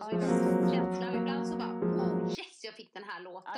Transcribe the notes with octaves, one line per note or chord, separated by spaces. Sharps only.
F3 G#3
C4
F#3 A#3
F#3
F3
F#3
F#3 A#3
F3 G#3
F#3 A#3